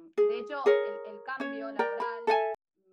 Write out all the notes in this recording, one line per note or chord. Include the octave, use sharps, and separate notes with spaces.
G#4
G#4 A#4 C#5
C#4 C#5
A#4 D5 G5 A#5
A#4 B5
A4 E5 F#5 G#5